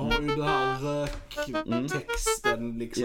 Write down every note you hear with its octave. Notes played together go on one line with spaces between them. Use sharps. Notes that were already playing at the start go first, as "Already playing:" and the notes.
A#4
A4
G4
D4
D#4
E4
F#4
A#4
A4
G#4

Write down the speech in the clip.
har ju den här röktexten liksom.